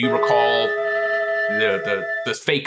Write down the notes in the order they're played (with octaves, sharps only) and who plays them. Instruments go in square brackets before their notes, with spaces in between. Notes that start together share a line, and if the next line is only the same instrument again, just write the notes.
[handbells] G#4 [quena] E5 [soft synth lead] A6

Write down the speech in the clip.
you recall the, the the fake